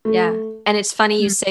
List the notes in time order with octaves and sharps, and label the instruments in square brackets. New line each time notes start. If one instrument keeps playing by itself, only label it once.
[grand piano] A3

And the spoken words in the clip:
Yeah. And it's funny you mm-hmm.